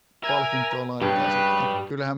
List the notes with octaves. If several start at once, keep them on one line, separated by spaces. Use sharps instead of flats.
A#4 E5 G#5
G2 C#3 G3 B4 G5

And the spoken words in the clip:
palkintoa laitetaan sitten. Kyllähän